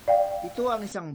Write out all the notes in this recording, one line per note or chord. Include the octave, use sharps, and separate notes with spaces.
D5 F5 G5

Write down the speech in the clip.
Ito ang isang